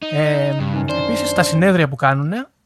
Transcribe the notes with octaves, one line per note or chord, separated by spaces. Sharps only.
D#4
G2
F#2 D#3
D4 C5